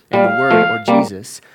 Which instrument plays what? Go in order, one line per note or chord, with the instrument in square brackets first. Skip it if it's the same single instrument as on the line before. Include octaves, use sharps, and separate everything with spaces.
[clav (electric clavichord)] G3 [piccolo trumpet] F5
[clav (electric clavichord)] F3 A3
G3 A#3